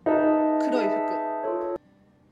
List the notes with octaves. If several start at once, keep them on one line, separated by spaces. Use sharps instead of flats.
D#4 G#4 B4 E5 A5
G#4 B4 E5 A5
F4 A4 C#5